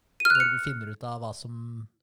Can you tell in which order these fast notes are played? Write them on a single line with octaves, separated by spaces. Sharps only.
D#7 F6 F#6 F7 C#7